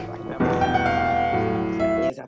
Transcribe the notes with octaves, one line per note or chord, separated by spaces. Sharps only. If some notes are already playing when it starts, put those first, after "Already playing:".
Already playing: A2 F3 F#5
E2 B2 G3
G5
F#5
F5
A2 F#3
E5